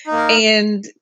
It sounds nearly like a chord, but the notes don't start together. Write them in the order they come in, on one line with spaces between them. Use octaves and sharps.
D#4 A#3 A#4